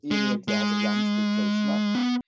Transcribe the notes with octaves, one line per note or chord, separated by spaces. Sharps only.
G#3
G#3
B3